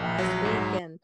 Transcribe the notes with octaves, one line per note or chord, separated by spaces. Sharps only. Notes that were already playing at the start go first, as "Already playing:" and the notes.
Already playing: A#1
F#3
G#2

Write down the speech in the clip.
last week, and